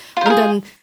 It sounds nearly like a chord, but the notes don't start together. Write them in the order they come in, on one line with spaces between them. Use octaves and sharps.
F4 C5 A#4 G#4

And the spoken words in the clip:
Und dann